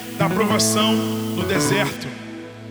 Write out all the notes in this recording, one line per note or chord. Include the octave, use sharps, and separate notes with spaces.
E3
F#3
G#3
A2 A3
A2 A3
F#2 F#3
D2 D3
B2
C#2 C#3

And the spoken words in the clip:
da aprovação no deserto,